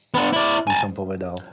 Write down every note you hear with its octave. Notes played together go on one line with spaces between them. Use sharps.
B3 D4
E4 D5
G#5 A5